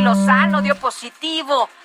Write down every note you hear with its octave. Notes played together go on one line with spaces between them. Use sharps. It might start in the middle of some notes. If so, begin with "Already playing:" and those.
Already playing: G3